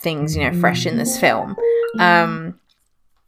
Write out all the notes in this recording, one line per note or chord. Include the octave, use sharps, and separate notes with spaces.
D#3
F2
F3
B2
A#3
C4
G4
A5
A#4
F6
A3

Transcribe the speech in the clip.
things you know fresh in this film. Um